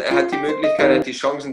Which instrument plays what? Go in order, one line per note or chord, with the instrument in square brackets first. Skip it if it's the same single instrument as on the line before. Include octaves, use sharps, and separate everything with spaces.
[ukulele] F4
G4
C5
D#5
[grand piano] D#3 C4 D#4 G4 A#4 [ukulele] F5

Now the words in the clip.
Er hat die Möglichkeit, er hat die Chancen.